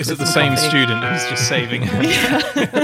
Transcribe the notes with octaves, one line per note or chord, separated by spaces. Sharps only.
F4
B2
B3